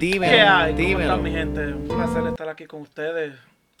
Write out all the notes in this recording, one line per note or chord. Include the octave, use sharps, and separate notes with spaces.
D3 F3 F5
C2
F1 A#3 B4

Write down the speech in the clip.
dímelo. ¿Qué hay? ¿Cómo dímelo. están mi gente? Un placer estar aquí con ustedes.